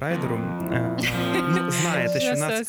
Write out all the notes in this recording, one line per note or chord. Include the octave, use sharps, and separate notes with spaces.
F2 A#3
E4
F3 C4
D5